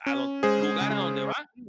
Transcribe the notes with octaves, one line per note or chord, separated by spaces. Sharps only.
C#4
G#3 G#4 C5
C#3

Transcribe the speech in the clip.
A lugar a donde va.